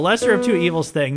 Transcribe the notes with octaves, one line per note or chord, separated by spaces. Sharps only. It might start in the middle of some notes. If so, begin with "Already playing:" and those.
B3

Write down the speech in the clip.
lesser of two evils thing,